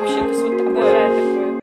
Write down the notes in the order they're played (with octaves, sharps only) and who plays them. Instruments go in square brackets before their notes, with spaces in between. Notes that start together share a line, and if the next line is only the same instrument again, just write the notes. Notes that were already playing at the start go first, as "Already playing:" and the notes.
Already playing: [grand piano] G#4 C5
[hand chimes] C#4
A#4
A#3
F#4
C#4
[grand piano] G#4 C5 [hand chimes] A#4
[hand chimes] A#3
F#4
C#4
A#3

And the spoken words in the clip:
вообще, то есть вот такое. Обожаю такое.